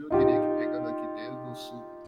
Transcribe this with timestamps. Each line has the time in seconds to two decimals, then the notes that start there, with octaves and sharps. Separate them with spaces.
0.10 D#4 F4 G4